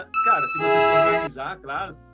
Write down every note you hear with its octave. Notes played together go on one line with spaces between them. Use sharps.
E6
E4 G#4